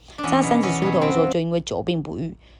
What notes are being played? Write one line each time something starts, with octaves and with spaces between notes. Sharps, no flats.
D4
E2 C#4
B2 F#3
E2 C#4
B2 F#3
F2 C4